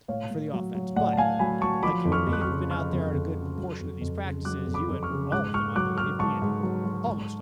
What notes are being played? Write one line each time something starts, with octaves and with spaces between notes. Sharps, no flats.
A2 C#5 F5
A2
F#3
F#3
A2 D5 F#5
A5
A2 F5 G#5
F#3 G#5 B5
F#3 A5 C#6
F3 B5 D6
F2
C#6 F6
F2
F#6
C#6 F6
C#3
F3 C#6 F6
F2
F2
C#3
F#3
F2
F2
C#3
F#3 D6 F#6
F2
B5 D6
F2
C#6 F6
C#3
G#2 D6 F#6
G#2 C#6 F6
F#3 D6 F#6
F#3 C#6 F6
G#2 A5 C#6
G#2
F#3
F#3
G#2